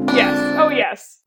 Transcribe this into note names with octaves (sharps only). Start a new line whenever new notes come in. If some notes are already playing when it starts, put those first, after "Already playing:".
Already playing: D3 G#3 C4 F4
D4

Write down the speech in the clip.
yes. Oh, yes.